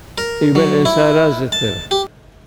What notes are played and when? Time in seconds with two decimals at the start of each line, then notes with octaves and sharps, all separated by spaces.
0.18 A#4
0.55 F#3
0.85 E4
1.52 A5
1.91 G4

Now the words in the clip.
İbn Ensari Hazretleri